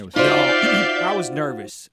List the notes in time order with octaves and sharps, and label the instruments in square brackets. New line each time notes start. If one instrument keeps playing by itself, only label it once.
[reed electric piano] D#4 C5 [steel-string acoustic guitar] F4 F#4 [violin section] D5 E5 G6 [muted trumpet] F5